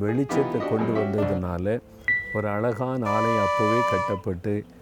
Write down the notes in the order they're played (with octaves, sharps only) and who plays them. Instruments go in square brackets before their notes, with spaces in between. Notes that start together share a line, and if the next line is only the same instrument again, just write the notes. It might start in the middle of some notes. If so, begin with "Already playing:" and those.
[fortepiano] G#4
E3 B3 D#4 F4 G4
D4 F#4 G4 D#5
F#2 B2 F3 G#3
C#4 F#4 G4 E5
C2 D4
[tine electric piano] B6
[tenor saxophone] D5 [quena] B5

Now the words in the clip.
வெளிச்சத்தை கொண்டு வந்ததுனால ஒரு அழகான ஆலயம் அப்போவே கட்டப்பட்டு